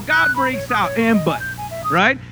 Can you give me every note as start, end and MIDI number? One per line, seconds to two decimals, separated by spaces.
0.10 0.34 90
0.36 0.47 83
0.53 0.65 73
0.69 0.79 87
0.83 0.96 73
1.00 1.11 85
1.13 1.28 75
1.28 1.37 80
1.40 1.53 91
1.57 1.69 80
1.71 1.82 76
1.84 1.93 87